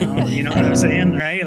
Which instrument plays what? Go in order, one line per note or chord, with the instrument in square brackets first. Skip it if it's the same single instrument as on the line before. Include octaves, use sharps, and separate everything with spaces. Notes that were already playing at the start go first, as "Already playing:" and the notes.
Already playing: [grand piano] G#2 D#3 G#3
[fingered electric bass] B2
[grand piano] F#2 C#3 F3 B3 [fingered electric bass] A#2
[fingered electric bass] B2
D#3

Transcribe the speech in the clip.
know, you know what I'm saying, right?